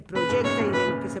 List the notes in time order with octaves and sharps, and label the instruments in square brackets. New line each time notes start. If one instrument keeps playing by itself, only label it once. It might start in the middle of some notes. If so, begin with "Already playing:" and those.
[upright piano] A#2 C#3 [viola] B4
[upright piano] G#2 B2
[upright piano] F#2 A#2 [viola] C#5
[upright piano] F2 G#2
[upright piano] F#2 A#2 [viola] B4
[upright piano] A#2 C#3